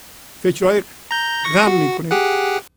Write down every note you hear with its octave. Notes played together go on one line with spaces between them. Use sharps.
A#5 G6
C#6 A#6
F#4
G4 G#4 F#5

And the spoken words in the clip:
فکرهای غم می‌کنید؟